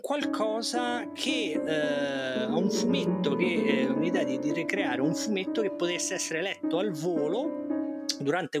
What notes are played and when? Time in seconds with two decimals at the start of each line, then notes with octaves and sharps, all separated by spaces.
0.21 C#4 D#4
0.75 D4 E4
1.28 C#4 D#4
1.55 C4 D4
1.82 B3 C#4
2.35 A3 B3
2.48 G#3 A#3
2.61 G3 A3
2.75 F#3 G#3
2.89 F3 G3
3.06 E3 F#3
3.24 A3 B3
3.42 A#3 C4
3.56 A3 B3
3.68 A#3 C4
3.82 B3 C#4
3.96 C#4 D#4
4.13 C4 D4
4.49 D4 E4
4.76 C#4 D#4
5.02 C#4 D#4
5.46 D#4
5.56 D4 E4
5.83 D4 E4
6.63 C#4 D#4
7.16 C4 D4
7.44 D4 E4
7.70 C#4 D#4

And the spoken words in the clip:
qualcosa che eh, a un fumetto che eh, un'idea di, di ricreare un fumetto che potesse essere letto al volo durante